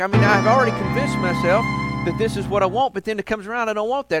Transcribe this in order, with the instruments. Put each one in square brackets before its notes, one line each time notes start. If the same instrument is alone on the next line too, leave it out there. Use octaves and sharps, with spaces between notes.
[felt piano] B1 [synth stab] A#2 A3 [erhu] D5
[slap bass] C#2 C#3 [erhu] C6